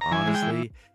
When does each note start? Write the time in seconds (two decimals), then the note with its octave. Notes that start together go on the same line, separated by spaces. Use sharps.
0.01 A#5
0.12 E3 G#5
0.27 G#3
0.34 G5
0.42 E3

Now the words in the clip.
Honestly,